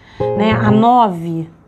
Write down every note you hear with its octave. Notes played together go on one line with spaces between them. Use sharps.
A#2 G#4 C5
F#3
A#2
C3